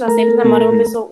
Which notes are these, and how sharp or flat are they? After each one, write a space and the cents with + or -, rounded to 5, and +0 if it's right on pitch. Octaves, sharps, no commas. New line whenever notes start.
A3 +0 A#4 +0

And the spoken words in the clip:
ela sempre namora uhum. uma pessoa,